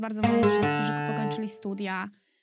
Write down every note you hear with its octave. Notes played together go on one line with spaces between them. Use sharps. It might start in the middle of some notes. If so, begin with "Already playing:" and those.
A#3
G#3
D3